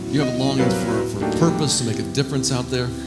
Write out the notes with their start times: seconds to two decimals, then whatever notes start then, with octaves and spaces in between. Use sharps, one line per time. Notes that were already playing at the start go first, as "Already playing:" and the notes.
0.23 D#5
0.59 F#3 G3 C4 A#4 B4 F5
1.21 A3 A#3 D4 D#4 G4 G5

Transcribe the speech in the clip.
You have longings for, for purpose to make a difference out there.